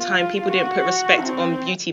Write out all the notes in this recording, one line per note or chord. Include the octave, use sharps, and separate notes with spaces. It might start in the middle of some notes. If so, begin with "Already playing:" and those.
Already playing: F4
F#4
C4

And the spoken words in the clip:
time people didn't put respect on beauty